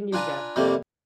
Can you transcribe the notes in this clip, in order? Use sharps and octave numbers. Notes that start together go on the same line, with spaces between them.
D4 F4 B4 G#5 A#5
F2 C3 G3 A3 A#3